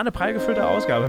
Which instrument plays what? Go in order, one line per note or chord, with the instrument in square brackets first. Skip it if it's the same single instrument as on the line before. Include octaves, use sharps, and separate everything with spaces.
[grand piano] C#4 F4 [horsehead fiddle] C5
[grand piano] C4 D#4
A#3 C#4
C4 D#4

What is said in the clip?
eine prall gefüllte Ausgabe